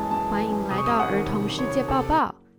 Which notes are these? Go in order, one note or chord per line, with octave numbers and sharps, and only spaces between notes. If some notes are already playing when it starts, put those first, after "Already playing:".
Already playing: F#2 E3 G#3 A5
F#2 A5
E3
F#2
C3 D#6
C#6
D#6
C2
F#5
D#3
C2
C3
C#5
C2
C3 A4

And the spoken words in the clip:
欢迎来到儿童世界报报。